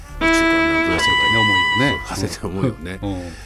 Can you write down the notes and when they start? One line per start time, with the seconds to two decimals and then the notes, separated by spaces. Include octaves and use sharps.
0.22 E4
1.01 B5